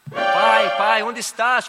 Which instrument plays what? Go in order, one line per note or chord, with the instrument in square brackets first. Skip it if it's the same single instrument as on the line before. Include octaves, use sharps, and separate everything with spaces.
[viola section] C#5 D5 F5 G5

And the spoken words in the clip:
Pai, Pai, onde estás?